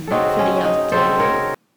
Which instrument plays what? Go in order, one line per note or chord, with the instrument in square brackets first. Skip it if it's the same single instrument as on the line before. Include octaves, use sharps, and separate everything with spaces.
[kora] C#3 F#3 C4 D#4 F#4 A4
C#4
D#4
C#3 F#3 C4 A4 C5
A#4 C#5